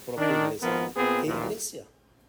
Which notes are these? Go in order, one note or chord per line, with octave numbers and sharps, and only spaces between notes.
D#3 D4
G#1 F3 B3 A#4
A#2 B3 C4 G#4
A1 D#2 A#2